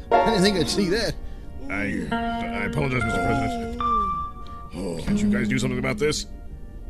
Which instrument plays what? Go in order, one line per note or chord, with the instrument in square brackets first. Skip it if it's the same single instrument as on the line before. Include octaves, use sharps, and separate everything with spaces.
[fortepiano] A#4 C#5 F5 A5
[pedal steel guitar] A#3
F5
D6
[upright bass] G#3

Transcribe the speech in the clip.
I didn't think I'd see that. I, I apologize, Mr. President. Can't you guys do something about this?